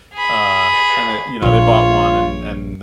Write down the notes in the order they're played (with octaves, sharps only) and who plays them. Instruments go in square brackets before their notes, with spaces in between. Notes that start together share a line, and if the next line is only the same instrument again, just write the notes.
[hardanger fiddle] G#4 B5
[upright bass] A#1 A#2 [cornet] F4 [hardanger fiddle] C#5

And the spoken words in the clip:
Uh, and it, you know, they bought one, and and